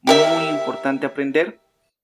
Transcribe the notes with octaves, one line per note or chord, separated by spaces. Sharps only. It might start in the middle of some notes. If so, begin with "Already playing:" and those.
G4 A#4 E5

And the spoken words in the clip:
muy importante aprender.